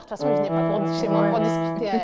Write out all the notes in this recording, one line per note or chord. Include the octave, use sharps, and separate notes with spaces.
D3
E3
E3
E3
E3